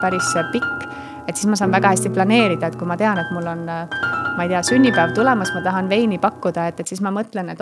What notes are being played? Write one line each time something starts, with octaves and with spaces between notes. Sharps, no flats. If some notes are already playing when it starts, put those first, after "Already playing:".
Already playing: F6
E6
F6
E6
G6
F6
B2 A3
E6
G6
G6
F6
E6
F6
B2 B3 A6
A6
G6
F6
G6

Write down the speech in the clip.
päris pikk, et siis ma saan väga hästi planeerida, et kui ma tean, et mul on ma ei tea, sünnipäev tulemas, ma tahan veini pakkuda, et, et siis ma mõtlen need